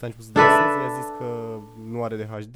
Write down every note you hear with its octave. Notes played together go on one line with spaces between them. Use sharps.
D4 A4 B4 E5